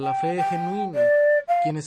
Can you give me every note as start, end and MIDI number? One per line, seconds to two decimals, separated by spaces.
0.03 0.29 79
0.37 0.81 79
0.94 1.38 74
1.48 1.67 77